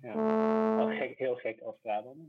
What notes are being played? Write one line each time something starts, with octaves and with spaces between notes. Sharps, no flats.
A3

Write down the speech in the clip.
ja, al gek, heel gek als Brabant.